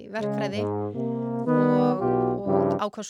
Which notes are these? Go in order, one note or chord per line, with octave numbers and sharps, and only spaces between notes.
C#3 G#3
G#2
C3 A#3
D#3 B3
B1 B2 F4 G4
G2 C#3 F3 E4 G4